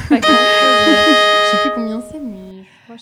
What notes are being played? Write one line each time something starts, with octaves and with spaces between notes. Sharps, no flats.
G#4 D#5